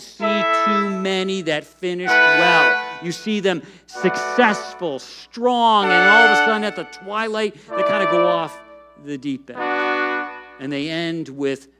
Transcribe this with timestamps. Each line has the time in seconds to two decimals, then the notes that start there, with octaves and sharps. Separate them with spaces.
0.20 E4 A4 E5
2.07 A3 E4 B4 F#5
3.94 A3 F#4 B4 D5 F#5
5.82 D4 A4 F#5
7.69 A3 E4 D5
9.56 B3 D4 F#4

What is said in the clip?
see too many that finished well. You see them successful, strong, and all of a sudden at the twilight, they kind of go off the deep end. And they end with